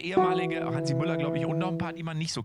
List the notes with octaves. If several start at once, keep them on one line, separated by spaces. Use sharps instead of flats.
E3 F#4